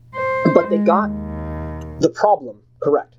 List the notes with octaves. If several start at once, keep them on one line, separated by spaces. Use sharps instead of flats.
C5
G#3
D#2